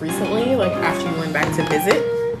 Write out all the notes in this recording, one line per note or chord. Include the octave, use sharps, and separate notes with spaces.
G3 C#4 F4 G#5
G#5
G2 F5
D#5
G3 C#4 F4
C#5
F2 F5
D#3 A#3 F4
G#5
G5